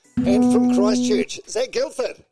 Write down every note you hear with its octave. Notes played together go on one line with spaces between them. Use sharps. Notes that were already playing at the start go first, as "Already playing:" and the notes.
B3